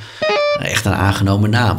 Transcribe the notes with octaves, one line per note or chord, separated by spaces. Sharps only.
D#5
G#4
D5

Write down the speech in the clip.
eh, echt een aangenomen naam.